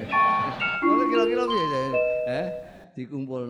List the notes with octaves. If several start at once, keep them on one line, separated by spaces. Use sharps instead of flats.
G5 A5 C#6 A6 D7 D#7
F6 C#7 E7 F7
D4 E4 F4 C#6 C7
F4 A#4 F7
C6 G7
B4 D#5 E7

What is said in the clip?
Boleh kira-kira biasa, eh? Dikumpul